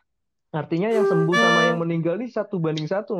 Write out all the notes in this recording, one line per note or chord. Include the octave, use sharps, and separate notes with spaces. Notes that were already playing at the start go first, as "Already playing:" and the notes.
G4
A#3 D5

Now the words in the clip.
Artinya yang sembuh sama yang meninggal ini satu banding satu.